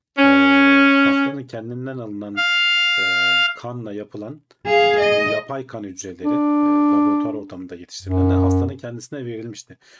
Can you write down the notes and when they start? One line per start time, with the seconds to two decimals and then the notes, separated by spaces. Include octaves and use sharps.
0.19 C#4
2.37 F5
4.66 G#4 F5
4.99 D#5
6.24 D4
8.02 F#2